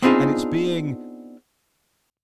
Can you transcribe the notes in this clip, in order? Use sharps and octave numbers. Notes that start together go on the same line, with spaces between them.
B3 C4 D4 D#4 F4 G#4